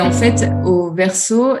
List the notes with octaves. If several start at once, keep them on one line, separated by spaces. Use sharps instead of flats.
D2 G2 B3 C#5